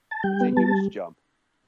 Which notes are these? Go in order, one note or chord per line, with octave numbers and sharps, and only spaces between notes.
A5
G3 G5
B3
G3 A5